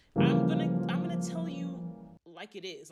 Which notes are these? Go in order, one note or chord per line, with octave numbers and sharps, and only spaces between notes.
C#3 E3 F3 G3 A#3